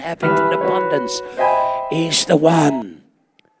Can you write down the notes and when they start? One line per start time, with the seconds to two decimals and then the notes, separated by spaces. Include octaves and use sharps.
0.22 E3 G3 B4 E5 F6
0.61 F#4 B4 C#5
1.37 C5 D#5 E5 G5 G#5 B5
2.47 E5 G#5 A#5